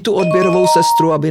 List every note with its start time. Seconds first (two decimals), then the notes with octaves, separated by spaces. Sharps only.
0.19 D#5
0.31 C#6
0.42 D#5
0.53 D#5
0.64 A#5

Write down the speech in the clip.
tu odběrovou sestru, aby